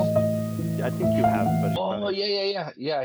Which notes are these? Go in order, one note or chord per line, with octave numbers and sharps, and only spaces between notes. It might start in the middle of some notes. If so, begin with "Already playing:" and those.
Already playing: A2 E3 D#5
A2 D#5
E3
A2 E5
F5
E3 F#5